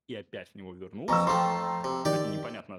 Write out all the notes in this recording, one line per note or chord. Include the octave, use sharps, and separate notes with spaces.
F2 E3 A#5 C#6 E6
F3 A3 G5 A#5 C6
C3
D#3 G4 D5